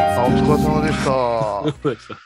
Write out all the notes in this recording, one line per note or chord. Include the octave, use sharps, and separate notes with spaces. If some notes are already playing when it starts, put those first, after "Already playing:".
Already playing: G2 D#5 F5 G5
C#2 C#3 G3 A#3